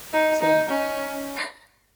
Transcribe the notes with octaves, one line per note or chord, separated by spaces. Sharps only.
D#4
D#4
C#4